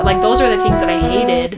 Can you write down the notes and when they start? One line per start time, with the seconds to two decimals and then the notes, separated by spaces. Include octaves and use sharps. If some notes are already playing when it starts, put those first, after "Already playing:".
Already playing: F#4
0.71 E4
1.01 B3